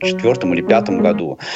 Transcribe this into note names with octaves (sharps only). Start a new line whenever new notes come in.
F#3
G#3
A#3
G#3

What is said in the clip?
четвертом или пятом году.